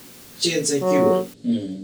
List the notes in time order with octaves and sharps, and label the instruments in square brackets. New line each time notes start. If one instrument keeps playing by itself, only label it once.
[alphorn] F#3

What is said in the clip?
change चाहिँ के गर्यो.